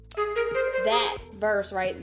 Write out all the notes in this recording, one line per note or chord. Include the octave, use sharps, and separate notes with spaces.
G#4
A#4
C5
C5
G#4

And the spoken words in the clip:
That verse, right?